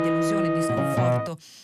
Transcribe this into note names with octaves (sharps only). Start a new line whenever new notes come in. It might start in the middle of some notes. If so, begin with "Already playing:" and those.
Already playing: E3 D#5
B2
C#3
B2